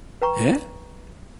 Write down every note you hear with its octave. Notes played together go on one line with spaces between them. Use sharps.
B4 G5 A#5 C#6